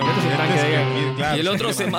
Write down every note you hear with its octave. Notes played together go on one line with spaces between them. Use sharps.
C3 B5